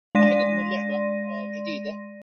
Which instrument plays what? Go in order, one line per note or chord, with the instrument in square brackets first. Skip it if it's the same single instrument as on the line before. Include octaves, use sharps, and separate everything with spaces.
[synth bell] G#3 D5 C6 A#6 D#7